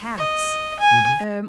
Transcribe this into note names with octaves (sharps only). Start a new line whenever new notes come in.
D#5
G#5